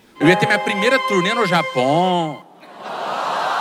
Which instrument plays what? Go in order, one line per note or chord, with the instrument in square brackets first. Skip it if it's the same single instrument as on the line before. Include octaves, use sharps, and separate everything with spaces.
[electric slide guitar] G4 D#5 G#5 [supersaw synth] C5 [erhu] C6